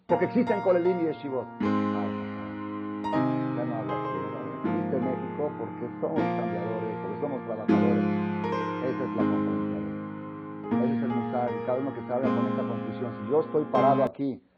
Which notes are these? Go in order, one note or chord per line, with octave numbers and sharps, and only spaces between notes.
A#2 A#3 F5 A#5
F5 A#5
F5 A#5
G#2 G#3 C4
A#5
C3 D#3 C4 D#5 G#5
G#4 C5
C5
A#4
G#2 F3 A#3
G#4
A#2 F3 A#3 A#4
G#2 F3 G#3
A#4
C5
A#4
G#2 D#3 G#3 C4
G#4
A#2 A#3 A#4
G#4
A#4
A#2 G#3 C4
C3 G#3 C4 G#4 C5